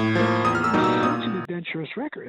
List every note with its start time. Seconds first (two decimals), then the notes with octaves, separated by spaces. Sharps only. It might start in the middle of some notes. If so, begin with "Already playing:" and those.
Already playing: A2
0.15 F3 A#3
0.44 E2 D#6
0.55 F6
0.64 E6
0.73 B2 G3 A#3 D#4
0.84 E6
1.03 A#2 D#6